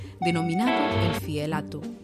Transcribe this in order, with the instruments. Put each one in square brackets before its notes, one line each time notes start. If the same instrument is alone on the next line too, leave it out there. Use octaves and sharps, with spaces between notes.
[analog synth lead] F#5
[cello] G3 C#5 [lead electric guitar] A#3 A4 [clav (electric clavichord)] E4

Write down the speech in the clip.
denominado el Fielato.